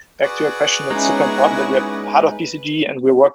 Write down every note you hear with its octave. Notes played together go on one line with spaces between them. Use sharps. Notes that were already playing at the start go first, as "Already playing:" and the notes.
F#4 G#4 B4 D5
G#3 B3 C#4 D#4 E4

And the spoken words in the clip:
back to your question, it's super important that we're part of BCG and we work